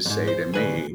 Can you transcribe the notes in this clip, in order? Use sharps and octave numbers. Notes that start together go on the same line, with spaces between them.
F2 G#2
C5
D2 B4 G#5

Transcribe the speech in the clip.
say to me,